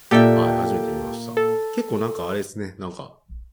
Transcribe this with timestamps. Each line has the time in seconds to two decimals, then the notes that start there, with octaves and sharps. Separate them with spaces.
0.11 A#2 G4 A4 E5 G5
1.37 A4